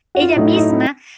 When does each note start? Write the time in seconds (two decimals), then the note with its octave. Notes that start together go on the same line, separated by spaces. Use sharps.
0.15 F#4
0.21 F4
0.29 E4
0.36 A2 F#3 A3 D#4
0.45 E4
0.56 D#4
0.69 E4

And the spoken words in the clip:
Ella misma